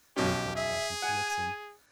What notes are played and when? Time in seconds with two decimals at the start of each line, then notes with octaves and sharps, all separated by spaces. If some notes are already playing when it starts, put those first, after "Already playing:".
0.16 B1 B2 C#4 G4
0.56 G#4 E5
1.02 F#5 G#5